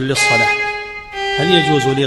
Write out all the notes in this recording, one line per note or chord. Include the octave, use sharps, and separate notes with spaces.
G#4
G4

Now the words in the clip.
للصلاة. هل يجوز لي